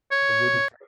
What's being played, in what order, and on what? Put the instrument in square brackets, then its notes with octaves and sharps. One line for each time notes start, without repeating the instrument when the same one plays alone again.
[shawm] C#5